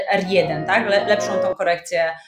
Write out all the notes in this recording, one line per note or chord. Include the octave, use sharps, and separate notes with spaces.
A#2 F#5
F#5
F#3 A#3 D#5 F5
A#2
F#3 A#3
A#2 D#5
F5
F#3 A#3 D#5
C5
A#2 C#5